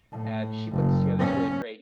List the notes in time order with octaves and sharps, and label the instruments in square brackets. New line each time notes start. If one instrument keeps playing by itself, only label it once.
[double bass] A2
F#1
C#4